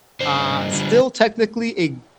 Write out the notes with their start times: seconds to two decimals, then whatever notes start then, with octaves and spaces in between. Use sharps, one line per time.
0.21 G2 D3 G3 C5
0.73 D3 G3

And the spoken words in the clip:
Uh, still technically a